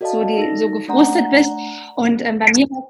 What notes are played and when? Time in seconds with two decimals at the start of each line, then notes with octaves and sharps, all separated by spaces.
0.01 F#4 A4 D5 D#5 F5 A5
0.38 D#4 A4 A#6
0.88 A3 D4 D5 F#5 A#5 C6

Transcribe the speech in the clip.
so die so gefrustet bist. Und ähm, bei mir